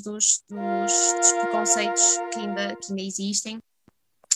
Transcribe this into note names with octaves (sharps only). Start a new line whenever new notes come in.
F4 A#4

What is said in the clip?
dos, dos, dos preconceitos que ainda, que ainda existem.